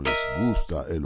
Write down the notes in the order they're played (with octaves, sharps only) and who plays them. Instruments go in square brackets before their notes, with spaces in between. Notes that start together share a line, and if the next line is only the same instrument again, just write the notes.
[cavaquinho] A#4 D#5 E5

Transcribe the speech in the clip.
les gusta el